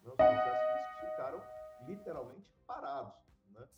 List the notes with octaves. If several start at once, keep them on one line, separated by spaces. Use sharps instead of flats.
D#5 F#5